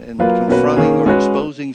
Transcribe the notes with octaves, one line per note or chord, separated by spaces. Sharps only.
F#3 A#3 F4 B4
B2 A#3 C#4 F#4 B4
D#3 A#3 C#4 G#4
G#3 C#4 F#4 B4